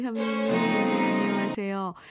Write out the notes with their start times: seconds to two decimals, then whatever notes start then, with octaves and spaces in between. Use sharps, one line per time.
0.15 C#4 C5 C#5
0.46 C#3 F3 A3 B3 C4 D#4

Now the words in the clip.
현미님. 네, 안녕하세요.